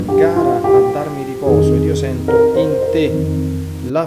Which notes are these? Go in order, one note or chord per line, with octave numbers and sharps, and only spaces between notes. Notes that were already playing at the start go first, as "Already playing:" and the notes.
Already playing: G2 F3
G4
F4
G4
F2 D#3 G#4
A#4
C5
A#4
F2 D#3